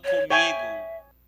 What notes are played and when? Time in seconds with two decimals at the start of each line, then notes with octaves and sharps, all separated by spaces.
0.05 C#5
0.30 C#5 E5 G5 G#5